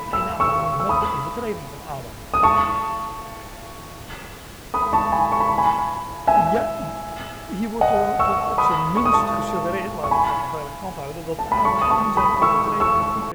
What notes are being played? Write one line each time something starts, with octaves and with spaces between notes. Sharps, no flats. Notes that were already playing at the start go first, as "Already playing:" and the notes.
Already playing: B5
E6
C#6 E6
E6
B5 D#6
D#6
A5 C#6
B5 D#6
A5 C#6
G#5 B5
C#6
B5
A5
G#5 B5
E5 G#5
D#5 F#5
C#6 E6
B5 D#6
C#6
D#6
A5 C#6
C#6
G#5 B5
A5
B5
A5 C#6
D#6
A5 C#6
B5 D#6
C#6 E6
C#6 E6